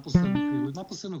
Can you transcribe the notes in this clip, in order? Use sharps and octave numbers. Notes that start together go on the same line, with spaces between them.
F3
G3
D4